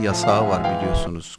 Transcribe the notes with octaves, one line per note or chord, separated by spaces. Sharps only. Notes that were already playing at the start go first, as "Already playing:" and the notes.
Already playing: A2
F3
F5
G#3 E5 F#5
G#3
E3 F5 G5
E3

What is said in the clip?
yasağı var biliyorsunuz.